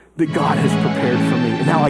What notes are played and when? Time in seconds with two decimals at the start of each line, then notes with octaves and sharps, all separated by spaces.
0.22 A2 E3 G#3 C#4 B5 C#6
0.55 F#5 G#5
0.88 G5 A5
1.53 D3 G3 A#3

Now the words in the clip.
that God has prepared for me. And now I